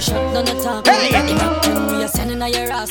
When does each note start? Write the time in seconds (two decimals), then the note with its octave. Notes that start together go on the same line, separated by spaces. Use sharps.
0.15 C4
0.32 C4
0.84 B3
0.94 C4
1.14 C#4
1.17 D4
1.30 D#4
1.40 E4
1.52 D#4
1.64 D4
1.75 C#4
1.86 C#4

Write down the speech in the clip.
Shot down the top. Hey. 10 we are sending on your ass.